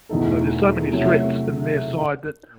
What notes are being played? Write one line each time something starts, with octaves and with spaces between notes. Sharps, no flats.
E2 B2 A3 D#4 A4
C3 F#3 A3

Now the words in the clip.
So there's so many threats in their side that